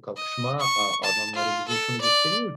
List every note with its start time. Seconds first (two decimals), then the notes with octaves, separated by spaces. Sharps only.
0.16 D#5
0.60 C#6
1.04 A5
1.35 F4
1.68 A4
2.01 D5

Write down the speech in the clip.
kalkışma alanları bize şunu gösteriyor